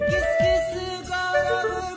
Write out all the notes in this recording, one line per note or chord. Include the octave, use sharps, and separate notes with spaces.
D5
D5
E5
D5
A#4
A4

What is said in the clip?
किस किस गौरव